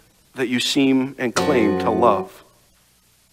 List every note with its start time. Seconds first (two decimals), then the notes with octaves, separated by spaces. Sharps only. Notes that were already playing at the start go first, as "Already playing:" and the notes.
1.37 F#2 F3 F#4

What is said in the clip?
that you seem and claim to love.